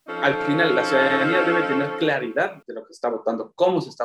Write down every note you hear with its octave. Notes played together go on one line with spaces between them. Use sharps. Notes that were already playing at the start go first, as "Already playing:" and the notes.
F3 C4 C#4 D#4 A4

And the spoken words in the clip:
al final la ciudadanía debe tener claridad de lo que está votando, cómo se está